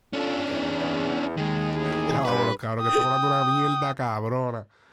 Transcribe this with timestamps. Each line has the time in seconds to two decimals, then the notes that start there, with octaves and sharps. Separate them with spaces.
0.13 C#4 D4 F4 A4
0.48 E2
1.37 D#2 D#3 G#3 G#4
1.73 A1 A2 G#4
2.25 G2 C3 B4
2.82 G5 D#6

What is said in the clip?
Literal, cabrón. Ya vámonos, cabrón, que estamos hablando una mierda cabrona.